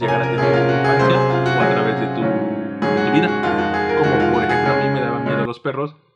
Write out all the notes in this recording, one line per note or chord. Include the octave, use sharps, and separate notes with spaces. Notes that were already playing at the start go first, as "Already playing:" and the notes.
Already playing: C3 F3 A#3 C#4 A#5
G#5
A#4
C3 F3 A#3 C#4 G#4
F4
F#4
G#4
C3 F#3 C#4 C5
G#4
F4
F#4
C3 F#3 C#4 G#4
G#2 F#3 C#4
G#2 F#3 C#4 G#4
F#4
G#4
F#4
F2 D#3 G#3 F4
F#4
G#4
A#4
F2 D#3 G#3 F#4
F4
F#4
G#4
C#3 G#3 C#4 G#4
C#3 G#3 C#4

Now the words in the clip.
llegar a tener en la infancia o a través de tu de tu vida. Como por ejemplo a mí me daban miedo los perros,